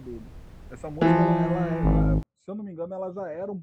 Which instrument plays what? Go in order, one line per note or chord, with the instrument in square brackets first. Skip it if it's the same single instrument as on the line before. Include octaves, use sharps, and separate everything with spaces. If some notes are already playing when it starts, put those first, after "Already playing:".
[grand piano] E3 F3
[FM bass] G#1